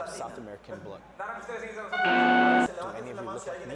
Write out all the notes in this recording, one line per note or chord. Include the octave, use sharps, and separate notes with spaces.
F#5
B2 F3